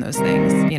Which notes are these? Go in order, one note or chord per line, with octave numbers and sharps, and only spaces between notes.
C3 D#3 G3 A#4